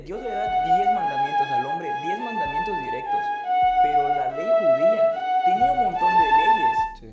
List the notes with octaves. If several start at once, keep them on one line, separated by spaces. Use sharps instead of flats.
F#5
G#5
G#5
A5
G#5
F#5
E5
F#5
A5